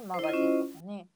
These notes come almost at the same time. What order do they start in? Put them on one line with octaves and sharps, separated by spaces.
C5 E4 D#5 F4 C#4